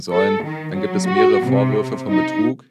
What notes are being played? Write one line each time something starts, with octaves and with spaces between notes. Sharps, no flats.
A4
D#3
F#3
F#4
C3
D#4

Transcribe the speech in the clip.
sollen. Dann gibt es mehrere Vorwürfe von Betrug.